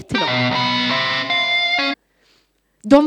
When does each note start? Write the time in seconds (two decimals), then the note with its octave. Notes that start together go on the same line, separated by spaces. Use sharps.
0.15 G4 A#5
0.27 B2
0.51 B1 B3
0.91 C5 E5
1.30 F5
1.79 C#4